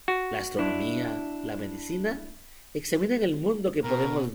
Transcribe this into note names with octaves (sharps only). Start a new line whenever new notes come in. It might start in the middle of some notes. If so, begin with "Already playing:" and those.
F#4
D4 E4
B2 A#4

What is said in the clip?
la astronomía, la medicina, examinan el mundo que podemos